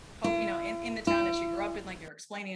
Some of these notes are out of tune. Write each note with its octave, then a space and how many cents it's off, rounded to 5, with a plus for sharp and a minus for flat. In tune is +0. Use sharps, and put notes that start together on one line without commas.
E4 +45
E4 +45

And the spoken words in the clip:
hope you know in, in the town that she grew up in like you're explaining